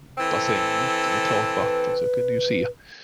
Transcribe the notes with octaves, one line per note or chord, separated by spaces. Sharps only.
E3 C4 A4
B4